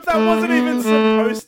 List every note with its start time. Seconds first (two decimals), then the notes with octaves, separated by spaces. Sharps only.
0.14 A3
0.48 B3
0.84 A3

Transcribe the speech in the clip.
that wasn't even supposed